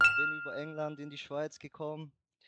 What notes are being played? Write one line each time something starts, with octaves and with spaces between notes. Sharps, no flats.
F6 E7